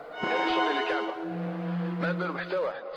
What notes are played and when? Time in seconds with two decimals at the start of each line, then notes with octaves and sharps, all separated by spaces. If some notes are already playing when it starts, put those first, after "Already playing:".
0.15 E4 G#4 F#5 A#5 C6
1.20 E3 F3